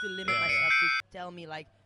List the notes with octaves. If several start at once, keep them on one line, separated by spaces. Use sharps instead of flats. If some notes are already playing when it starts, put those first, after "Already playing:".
Already playing: F#6
E6 C7 D7
D7
C#7 D#7
G6 C7 D7